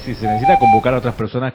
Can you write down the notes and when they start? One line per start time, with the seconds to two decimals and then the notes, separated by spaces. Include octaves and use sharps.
0.24 F#5
0.42 G5
0.60 G5